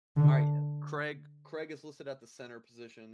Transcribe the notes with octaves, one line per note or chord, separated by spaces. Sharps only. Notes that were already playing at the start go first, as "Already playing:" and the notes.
D3